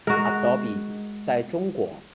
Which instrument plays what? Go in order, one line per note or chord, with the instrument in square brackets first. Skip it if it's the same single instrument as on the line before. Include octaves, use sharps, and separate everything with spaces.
[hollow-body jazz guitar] G#3 [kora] F#4 A#4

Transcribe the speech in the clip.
Adobe 在中国。